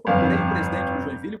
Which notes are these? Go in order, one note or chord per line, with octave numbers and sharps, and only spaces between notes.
G1 F2 F5